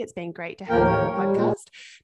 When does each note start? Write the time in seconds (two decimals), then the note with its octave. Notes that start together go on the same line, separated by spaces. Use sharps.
0.69 D#2 A2 F3 A#3 A#4 G5
0.85 C#5
1.13 G3
1.32 A#2 G#3